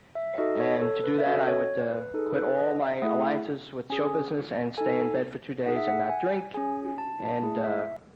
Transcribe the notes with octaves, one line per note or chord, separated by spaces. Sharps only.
E5
D#4 F#4 A4 D#5
C#5
A4
B4
E5
C#4 F#4 A4 D#5
C#5
B4
D#4 G#4 A4
B4
D#5
E5
E5
A3 E4 G#4 F#5
C#4 G#4 G#5
D#4 A4 G#5
D#4 G#4 F#5
E5
F#5
G#5
C#4 G#4 G#5
A5
A5
A3 E4 G#4
E5